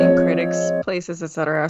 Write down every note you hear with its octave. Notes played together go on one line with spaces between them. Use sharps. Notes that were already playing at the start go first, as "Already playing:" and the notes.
Already playing: F3 G#3 C4 C#5 D#5